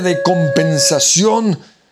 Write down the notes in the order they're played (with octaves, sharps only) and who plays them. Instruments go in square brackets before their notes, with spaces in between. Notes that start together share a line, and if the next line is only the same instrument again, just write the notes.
[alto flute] C#5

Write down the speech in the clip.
de compensación,